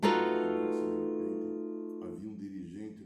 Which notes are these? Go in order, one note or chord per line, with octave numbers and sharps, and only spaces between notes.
A3 D#4 F4 F#4 A4 B4